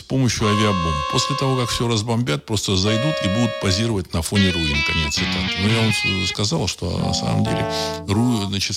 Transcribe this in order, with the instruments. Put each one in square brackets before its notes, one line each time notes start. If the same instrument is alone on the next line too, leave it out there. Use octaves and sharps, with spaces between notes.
[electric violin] C5 C#5
[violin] C#5 D#5
[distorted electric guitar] C#4
B4
E4
F#2
A#3
B2
G#4
[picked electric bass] E3 G3 B3 [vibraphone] C#5 F5 G5
[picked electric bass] F2 E3 D4 [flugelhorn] A3
[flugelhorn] G#4 [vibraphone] F5 A#5 C#6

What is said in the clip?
помощью авиабомб? После того, как все разбомбят, просто зайдут и будут позировать на фоне руин. Конец цитаты. Но ну, я вам сказал, что на самом деле ру... значит,